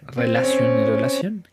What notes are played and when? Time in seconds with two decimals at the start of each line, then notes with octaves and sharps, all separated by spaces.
0.18 C4
0.43 C#4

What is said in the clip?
relación y relación